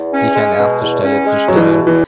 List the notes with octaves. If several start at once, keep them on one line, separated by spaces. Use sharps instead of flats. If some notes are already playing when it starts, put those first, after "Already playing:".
Already playing: E2
C#4
G#3
B2
E2
C#4
G#3
B2 F#3
E3
E2
E3